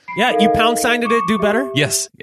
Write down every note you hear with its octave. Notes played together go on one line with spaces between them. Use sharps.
B5 C7 D7
D#4 A4 A#4 D#5 F5
C#6 D6 C#7 E7
G4 E5